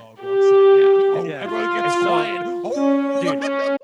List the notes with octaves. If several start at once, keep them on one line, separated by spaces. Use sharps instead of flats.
G4
F4
C#4
C#4